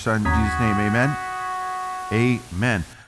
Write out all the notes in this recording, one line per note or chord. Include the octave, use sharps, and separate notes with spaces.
D#2 C#4 F#4 A#5 D#6 G#6 B6